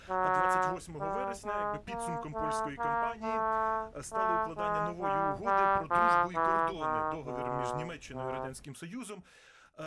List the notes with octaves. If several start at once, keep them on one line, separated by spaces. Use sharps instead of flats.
F#3
G3
G#3
A#3
A3
A#3
A3
A3
G#3
G3
G3
F3
E3
D#3
B2
C3